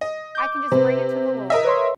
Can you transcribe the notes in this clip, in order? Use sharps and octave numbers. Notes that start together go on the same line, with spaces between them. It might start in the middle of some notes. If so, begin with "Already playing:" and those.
D#5
D6 G6
C3 B4 C5
A#4 D#5 E5
B4 C#5 C6